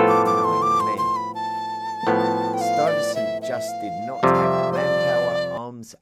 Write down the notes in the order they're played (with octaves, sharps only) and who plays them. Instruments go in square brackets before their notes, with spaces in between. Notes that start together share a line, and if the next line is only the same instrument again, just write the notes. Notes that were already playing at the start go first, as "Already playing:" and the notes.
Already playing: [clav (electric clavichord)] A2 F3 B3 F4 A4
[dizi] D6
D6
C6
D6
C6
C6
B5
A5
[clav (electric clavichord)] A2 F3 B3
[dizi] G5
F5
D5
E5
E5
F5
[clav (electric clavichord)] F2 C3 G3 [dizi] E5
[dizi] F5
E5
C5
D5